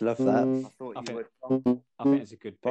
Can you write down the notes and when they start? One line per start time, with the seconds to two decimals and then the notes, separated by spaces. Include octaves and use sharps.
0.19 C3
1.50 C3
1.66 B2
2.05 C#3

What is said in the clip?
Love that. I thought I you think- would. Tom. I think it's a good pick.